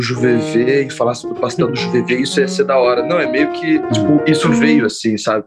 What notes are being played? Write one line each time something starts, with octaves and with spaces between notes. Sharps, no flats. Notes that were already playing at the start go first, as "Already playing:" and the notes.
D#3 G#4
F4
F#4
A#4
F3 G#4
F#3
F#4
D#4
D#4
F4
F#4
F4
D#4
F4
A#4
A#4
A#3 B4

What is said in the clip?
Juvevê e falasse do pastel do Juvevê, isso ia ser da hora. Não, é meio que, tipo, isso veio assim, sabe?